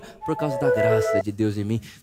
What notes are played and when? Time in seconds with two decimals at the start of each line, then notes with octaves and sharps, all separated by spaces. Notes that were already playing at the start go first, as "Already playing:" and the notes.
0.22 A5
0.38 E5
0.49 C#5
0.61 B4
0.75 E5
0.89 A4
1.03 E5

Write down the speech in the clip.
por causa da graça de Deus em mim.